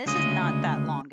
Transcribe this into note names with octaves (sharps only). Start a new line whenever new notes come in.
D2 C#3 G#3 D#5